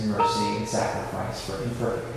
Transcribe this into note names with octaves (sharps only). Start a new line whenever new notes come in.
A#4 A#5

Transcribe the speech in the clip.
and mercy and sacrifice for imperfect